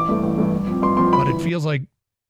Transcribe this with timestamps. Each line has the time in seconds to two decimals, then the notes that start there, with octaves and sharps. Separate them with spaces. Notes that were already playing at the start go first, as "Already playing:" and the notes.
Already playing: A1 D6
0.09 G2 E3 A3
0.23 A1
0.38 G2 E3 A3
0.52 G2
0.67 F3 C4
0.82 G2 C6
0.97 F3 C4 C6
1.13 G1 B5
1.27 E3